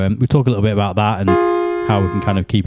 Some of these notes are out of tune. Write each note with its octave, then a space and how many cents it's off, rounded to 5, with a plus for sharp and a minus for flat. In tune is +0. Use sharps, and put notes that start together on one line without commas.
F4 +0 G#4 -20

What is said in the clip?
um, we talk a little bit about that and how we can kind of keep